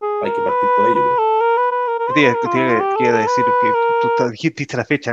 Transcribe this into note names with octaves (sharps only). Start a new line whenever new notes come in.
G#4
A#4
B4
B4
A4
A#4
B4
B4
A#4
A#4
B4
C5
B4
A#4
F4
E4
F4
G4
A4
A4
B4
A#4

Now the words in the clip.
Hay que partir por ahí, yo creo. ¿Qué te, iba a decir? Que tú dijiste la fecha.